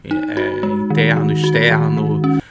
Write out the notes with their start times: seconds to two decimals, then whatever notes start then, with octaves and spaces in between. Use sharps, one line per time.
0.11 D#4
0.37 F#4
0.63 G#3
0.90 D#3
1.17 D#3
1.44 F#4
1.71 D#3
1.97 D#3
2.24 C#4